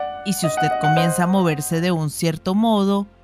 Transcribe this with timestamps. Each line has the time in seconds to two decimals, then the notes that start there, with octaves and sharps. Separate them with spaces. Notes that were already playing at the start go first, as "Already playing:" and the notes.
Already playing: D5 F#5
0.44 D#5
0.57 F#5
0.71 D#5
0.84 F#5
0.96 C5 D#5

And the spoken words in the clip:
Y si usted comienza a moverse de un cierto modo,